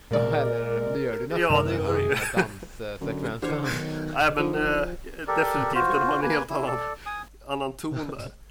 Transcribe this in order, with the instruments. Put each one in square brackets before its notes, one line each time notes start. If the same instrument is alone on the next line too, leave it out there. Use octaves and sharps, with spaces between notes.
[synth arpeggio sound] A#2 G#3 D5 [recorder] A#4
[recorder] G#4
[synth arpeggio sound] F#2 C3 D#3 [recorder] A#4
[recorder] G#4
[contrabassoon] F#2 [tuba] D3
[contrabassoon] D3 [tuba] E3 [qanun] C5 C#5
[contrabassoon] B1 [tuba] D#3 [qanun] C#5
[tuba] F#1 [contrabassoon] D#3 [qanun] F3
[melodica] G4 A4 A#4 D5
F4 F#4 C5
A#3 B4 G#5
E4
A4 D5
G#5 D#6